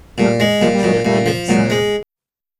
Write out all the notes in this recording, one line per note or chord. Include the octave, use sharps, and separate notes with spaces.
A#2 G3 A3
G#3
A#2 F3 G3
G3
A#2 F#3 G#3
A#2 G3 A3
F3
A#2 F#3 G#3
G#3